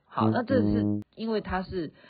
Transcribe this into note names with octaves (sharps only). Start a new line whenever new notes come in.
A2
G#2